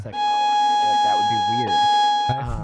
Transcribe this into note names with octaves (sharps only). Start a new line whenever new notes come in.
G#5
G#5